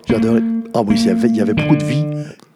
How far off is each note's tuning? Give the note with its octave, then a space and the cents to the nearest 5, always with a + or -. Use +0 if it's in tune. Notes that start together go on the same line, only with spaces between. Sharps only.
A#3 -45
A#3 -35
D3 +30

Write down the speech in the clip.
J'ai adoré. Ah oui, il y, avait, il y avait beaucoup de vie